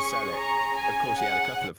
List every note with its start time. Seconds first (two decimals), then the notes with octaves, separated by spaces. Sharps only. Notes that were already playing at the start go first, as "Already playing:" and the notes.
Already playing: C#4 G#4 C#6
0.36 A#5
0.76 G#5
1.17 F#5